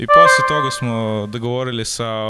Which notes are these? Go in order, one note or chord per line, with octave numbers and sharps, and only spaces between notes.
D5
C5